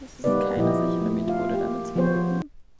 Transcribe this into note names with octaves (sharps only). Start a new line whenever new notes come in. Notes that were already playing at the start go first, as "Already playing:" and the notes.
G3 A#3 B3 D#4 B4 D5
A#2 F3 E4 G4 D#5
A3
F4 F5
A#3 G4
F3 B3 F4 G#4 C5 C#5